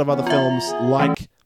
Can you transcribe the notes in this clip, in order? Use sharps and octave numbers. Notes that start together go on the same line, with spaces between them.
E3 B3 C#4
F4 E5
A#5
G#4
E3 A3 C#4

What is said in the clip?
of other films, like